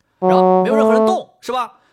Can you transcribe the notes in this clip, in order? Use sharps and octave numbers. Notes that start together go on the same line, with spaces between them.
F#3
A3